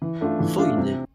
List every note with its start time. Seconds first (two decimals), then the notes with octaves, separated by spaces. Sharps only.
0.02 E3
0.21 A3 D4 F4
0.39 E3
0.58 A3 D4 F4
0.78 C3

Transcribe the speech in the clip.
wojny,